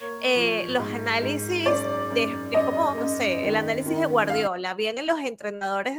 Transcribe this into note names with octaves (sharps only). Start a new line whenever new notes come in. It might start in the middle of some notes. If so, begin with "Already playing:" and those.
Already playing: A#3 C#5
F3
G#2
G#2
F#2 D5
F#2
F#2 D#5
F#2
D#3
D#3
F5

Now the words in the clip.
eh, los análisis de, es como, no sé, el análisis de Guardiola, vienen los entrenadores